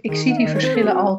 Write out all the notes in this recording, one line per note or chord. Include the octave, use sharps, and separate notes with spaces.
D#3 G#4
D#4 F#5
E5
D#3 D#5
C#5
C4 C5
A4
F#3 G#4
F#4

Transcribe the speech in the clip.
ik zie die verschillen al